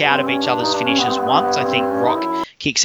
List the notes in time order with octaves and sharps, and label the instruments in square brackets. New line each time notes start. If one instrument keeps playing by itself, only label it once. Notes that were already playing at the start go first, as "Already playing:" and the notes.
Already playing: [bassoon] G2
[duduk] C4
C#4
D4
[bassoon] G2 [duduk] D#4
[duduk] D4
C#4
B3
C4
B3
C4
B3
C4
C#4
D#4
[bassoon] F#2 [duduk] E4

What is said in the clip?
out of each other's finishes once. I think Rock kicks